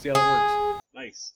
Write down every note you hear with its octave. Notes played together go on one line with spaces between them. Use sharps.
G#4